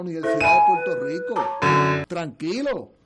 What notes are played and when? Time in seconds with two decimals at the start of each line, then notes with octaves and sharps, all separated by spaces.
0.23 E4 A4 C5 E5
0.41 E5 G#5 B5 D#7
0.74 B4
1.36 C#5 A5 A#5 D6
1.62 F#2 D3 E4